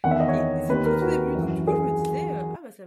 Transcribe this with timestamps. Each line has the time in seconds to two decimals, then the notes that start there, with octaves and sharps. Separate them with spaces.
0.04 E2 D#3 F#5
0.11 E5
0.20 D#5
0.28 C#5
0.69 D#2 D#3 B4
0.86 A#4
1.02 F#4
1.35 F#2 E3
1.67 G#4